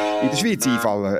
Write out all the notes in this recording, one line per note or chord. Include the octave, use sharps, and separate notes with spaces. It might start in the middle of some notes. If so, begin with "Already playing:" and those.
Already playing: G#2
A#2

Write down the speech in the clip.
in der Schweiz einfallen.